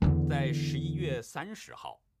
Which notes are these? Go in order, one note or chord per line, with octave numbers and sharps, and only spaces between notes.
E2 D3